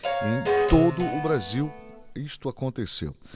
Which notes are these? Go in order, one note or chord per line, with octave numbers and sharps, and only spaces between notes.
C#5 F5 A#5
G#3 B3 C#4 F#4
C3
A3 B3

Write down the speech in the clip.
Em todo o Brasil, isto aconteceu.